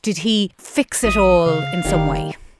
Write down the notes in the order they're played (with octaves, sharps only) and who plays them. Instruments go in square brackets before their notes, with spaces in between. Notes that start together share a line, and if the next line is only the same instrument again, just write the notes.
[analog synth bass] A1 [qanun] D#5 E5 [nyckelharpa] D#6
[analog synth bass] C#3 [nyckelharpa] F5
[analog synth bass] F#1 [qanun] D#3 G3 A#3